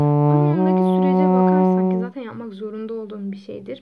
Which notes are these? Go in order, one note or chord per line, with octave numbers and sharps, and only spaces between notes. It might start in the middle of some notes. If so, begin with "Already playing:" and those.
Already playing: D3
F#3